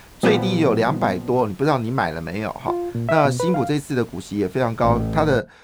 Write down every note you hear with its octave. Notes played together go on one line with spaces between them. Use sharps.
A#2 F3 G3 B3
F4
A#2
E5
B2
B4
F5
A1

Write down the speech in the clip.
最低有两百多，你不知道你买了没有哈？那新普这次的股息也非常高，它的